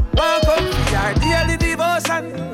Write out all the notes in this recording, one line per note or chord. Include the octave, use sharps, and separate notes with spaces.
D#5
F#4
C#3 B3
A#5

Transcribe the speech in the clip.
One come for her daily devotion.